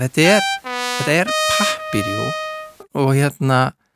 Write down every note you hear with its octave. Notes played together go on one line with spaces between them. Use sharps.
G5
B3
D#5
D#5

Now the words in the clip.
Þetta er, er pappír, jú, og hérna,